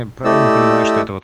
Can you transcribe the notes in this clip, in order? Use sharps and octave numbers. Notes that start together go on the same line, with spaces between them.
A3 E4 G4 D5 D#5 E6